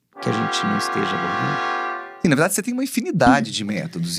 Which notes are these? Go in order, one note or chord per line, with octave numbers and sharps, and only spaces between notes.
A3 B3 C#4 F4 G4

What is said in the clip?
que a gente não esteja abordando? Sim, na verdade, você tem uma infinidade de métodos.